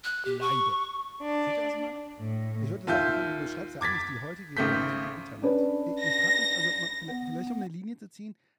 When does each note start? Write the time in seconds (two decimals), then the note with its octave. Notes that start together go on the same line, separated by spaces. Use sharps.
0.04 F#6
0.25 G4
0.41 C#6
1.22 D4
2.19 A2
2.87 D#2 F4 E5 G6
3.81 D6 G#6 A6 B6
4.57 G#1 C#3 A3 G6 B6
5.42 C#4 D4 B4
6.01 A#6
7.09 B3